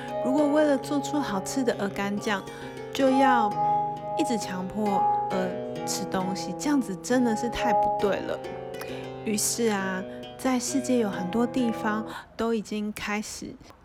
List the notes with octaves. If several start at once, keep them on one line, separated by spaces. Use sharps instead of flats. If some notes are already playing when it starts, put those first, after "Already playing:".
Already playing: C#3 B3
D#5
A#3 A4
C#3
G3
C3
A#3
A#4
C3
A4
G4
B3 G#4
D#3 G#4
G#3
C3
A#3 G#4
B2 A4
E3 A#4
E3 C5
A#3
C#3
G#3
C3 A#4
F#3 A4
B4
C3
C5
A3
B2
B3
B2
E3 C5
E3 D5